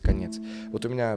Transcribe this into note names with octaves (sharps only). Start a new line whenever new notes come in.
A3 E4